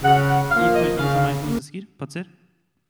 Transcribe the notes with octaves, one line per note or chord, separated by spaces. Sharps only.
C#3 F#5
F#5
F3 A#3 F5
D#5
C#3 F5
A#3